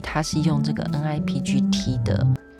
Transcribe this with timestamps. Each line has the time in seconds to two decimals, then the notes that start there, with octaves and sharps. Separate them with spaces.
0.33 F3
0.52 A3
0.77 E3
1.18 F#3
1.48 G3
1.86 A#2
2.05 G2
2.18 C3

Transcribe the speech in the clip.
他是用这个 NIPGT 的？